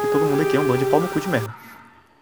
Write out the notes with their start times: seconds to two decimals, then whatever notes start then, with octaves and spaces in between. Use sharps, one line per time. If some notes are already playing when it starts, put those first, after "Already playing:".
Already playing: G#4
0.30 G4
0.84 G4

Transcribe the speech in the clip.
que todo mundo aqui é um bando de pau no cu de merda.